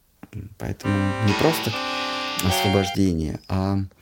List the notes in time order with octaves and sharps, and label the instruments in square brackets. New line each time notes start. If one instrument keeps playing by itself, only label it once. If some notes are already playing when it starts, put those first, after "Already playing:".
[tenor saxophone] G3 [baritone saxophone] C4
[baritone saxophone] A2 [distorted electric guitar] F#4 G#4
[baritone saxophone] C4 [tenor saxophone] D4
[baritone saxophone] F#3 [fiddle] F5 G5